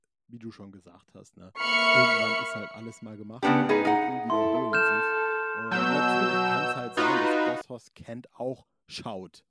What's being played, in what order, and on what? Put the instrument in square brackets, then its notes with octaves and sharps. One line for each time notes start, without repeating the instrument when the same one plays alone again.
[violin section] A#3 E5 B5 C#6 F6 C#7
[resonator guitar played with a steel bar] C#3 F3 B3 D4 G4
D#4 G#4 B4
D#4 F#5
[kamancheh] E4 A4 [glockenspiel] C6
[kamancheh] A4 [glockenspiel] F6 G6 E7
[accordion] B2 E6 G6 [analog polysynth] F#3
[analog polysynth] D#4 F4 F#4 [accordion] B4